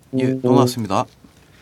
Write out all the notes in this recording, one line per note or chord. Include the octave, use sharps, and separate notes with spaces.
C3
B2